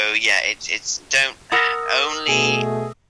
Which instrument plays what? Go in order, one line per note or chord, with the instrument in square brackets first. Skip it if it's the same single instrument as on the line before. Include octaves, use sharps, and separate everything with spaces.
[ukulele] A#4 F#5 B5 [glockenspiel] D#6 E6 A#6
[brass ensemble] B2 A3 [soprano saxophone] G#4